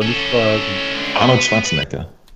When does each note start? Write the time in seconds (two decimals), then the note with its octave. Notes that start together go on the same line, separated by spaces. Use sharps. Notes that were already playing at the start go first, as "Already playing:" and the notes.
0.02 C#4 A4
0.93 C#2 D3
1.20 B3
1.66 B4